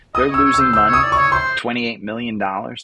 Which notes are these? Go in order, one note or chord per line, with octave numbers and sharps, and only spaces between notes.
D#5 D#6
C#5 E6
C#5
E6
C5
C5 E6
C#5
D#6
D5
C#6
C#5
C5 C6